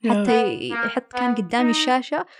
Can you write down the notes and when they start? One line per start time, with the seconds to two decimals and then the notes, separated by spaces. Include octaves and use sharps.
0.28 B3
0.72 A#3
1.15 B3
1.59 D#4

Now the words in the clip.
حتى يحط كان قدامي الشاشة